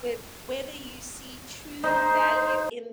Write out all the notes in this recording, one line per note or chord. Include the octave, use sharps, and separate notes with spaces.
D#4 C5